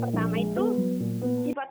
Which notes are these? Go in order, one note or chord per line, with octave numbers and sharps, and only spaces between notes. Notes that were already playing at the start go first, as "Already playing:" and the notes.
Already playing: A#2
A#1
G#3
B3
F#3
A#2
B3